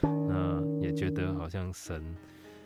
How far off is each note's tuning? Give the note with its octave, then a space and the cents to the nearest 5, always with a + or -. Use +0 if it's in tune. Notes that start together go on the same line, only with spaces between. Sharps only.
D#3 +0 D4 -45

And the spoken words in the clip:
那也觉得好像神